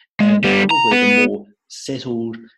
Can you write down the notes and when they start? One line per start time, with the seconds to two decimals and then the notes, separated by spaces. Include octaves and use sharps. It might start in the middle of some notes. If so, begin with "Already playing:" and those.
0.20 G#3
0.44 G3 B3
0.70 A#5
0.91 B3